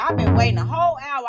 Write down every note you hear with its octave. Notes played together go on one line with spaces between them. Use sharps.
G#2
E2
F#2
A#2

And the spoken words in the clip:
I've been waiting a whole hour.